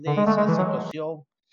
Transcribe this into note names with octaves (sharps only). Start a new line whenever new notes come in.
D3
G#3
A3
G#3
E3
F#3